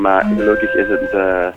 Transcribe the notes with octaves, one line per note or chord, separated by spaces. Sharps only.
G#3
C5